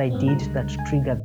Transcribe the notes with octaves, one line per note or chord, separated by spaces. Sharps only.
G2 B3 C4
A2 D3 F3 G3 A#5 F#6
C#2 D3 G#3
G#5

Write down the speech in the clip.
I did that triggered